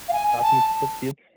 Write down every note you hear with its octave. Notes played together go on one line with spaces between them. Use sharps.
F5
G#5
G#5
A5